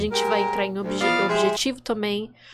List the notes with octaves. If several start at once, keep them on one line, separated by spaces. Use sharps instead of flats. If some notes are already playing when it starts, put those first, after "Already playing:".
F#3 G#3 G4 A#4
D2
E2 F3 B3 D5 D#5 F5
F3 G#3 G4 G#4 C5 E5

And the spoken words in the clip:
gente vai entrar em obje- objetivo também.